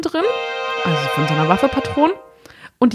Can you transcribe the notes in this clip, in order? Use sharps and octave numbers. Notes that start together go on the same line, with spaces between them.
A#4 C5 D#5 F5 G5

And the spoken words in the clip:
drin, also von so einer Waffepatronen. Und